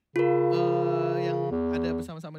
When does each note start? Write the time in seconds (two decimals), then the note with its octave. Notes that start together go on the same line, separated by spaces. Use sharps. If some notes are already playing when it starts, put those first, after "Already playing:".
0.16 C#3 F4 A#4
1.51 E2